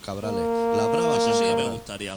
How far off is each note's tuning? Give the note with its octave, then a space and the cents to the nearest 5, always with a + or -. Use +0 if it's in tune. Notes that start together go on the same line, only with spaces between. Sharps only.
A#3 -10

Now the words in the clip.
cabrales. Las bravas Eso con sí que me cabrales. gustaría a